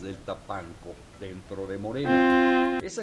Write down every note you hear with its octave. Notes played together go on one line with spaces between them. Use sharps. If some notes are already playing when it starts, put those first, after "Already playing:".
C4 F4